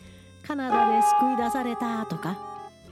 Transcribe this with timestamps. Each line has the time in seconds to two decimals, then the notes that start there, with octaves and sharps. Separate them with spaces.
0.70 G4 G#4 G#5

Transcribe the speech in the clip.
カナダで救い出されたとか